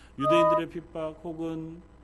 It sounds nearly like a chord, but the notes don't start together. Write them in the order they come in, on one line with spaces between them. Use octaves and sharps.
D#6 D#5 B5